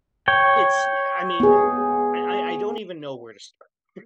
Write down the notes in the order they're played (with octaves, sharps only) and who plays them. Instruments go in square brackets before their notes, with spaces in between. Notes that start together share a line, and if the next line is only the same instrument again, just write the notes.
[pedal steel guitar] C#5 G5
[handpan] B3 G#4